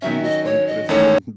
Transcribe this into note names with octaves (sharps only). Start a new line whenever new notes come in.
D#3 F#3 C#4 E5
D#5
C#5
D#5
E2 D#3 A3 C#4 C#5